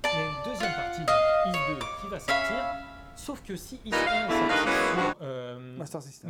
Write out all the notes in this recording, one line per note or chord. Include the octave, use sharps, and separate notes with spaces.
D5 A5
F4 F#5
D#5 F5
C#5
D6
C#4 E5 F5 B5
A#2 E3 G3 D#4 F4 A#4
F5
E2 B2 D3 E3 A3 E4
G2 D#3 A#3 D#4 B4 F5
E3 F#3 G#3 A#3 B3 C#4
G2 F3 F#4